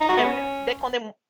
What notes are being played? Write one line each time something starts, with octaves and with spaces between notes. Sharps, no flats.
D#4
F#4
B3
C#4